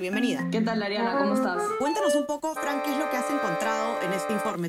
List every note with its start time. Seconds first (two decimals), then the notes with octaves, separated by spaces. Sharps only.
0.13 C4
0.39 F3
0.95 A#3
1.11 C#4
1.28 C4
1.53 G#4
1.68 A4
1.84 A5
1.98 D5
2.56 D4 A4 C5 D#5 G5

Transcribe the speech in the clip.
Bienvenida. ¿Qué tal, Ariana? ¿Cómo estás? Cuéntanos un poco, Fran, qué es lo que has encontrado en este informe.